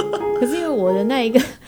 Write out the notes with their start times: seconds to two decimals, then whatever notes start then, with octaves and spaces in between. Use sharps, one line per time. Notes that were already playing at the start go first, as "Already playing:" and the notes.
Already playing: D3 F3 G#3 G#4
0.20 G#4
0.86 A#4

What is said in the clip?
可是因为我的那一个